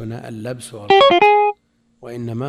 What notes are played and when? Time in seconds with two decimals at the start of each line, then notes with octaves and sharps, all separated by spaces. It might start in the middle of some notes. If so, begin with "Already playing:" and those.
0.90 G4
1.01 C#5
1.11 F4
1.22 G#4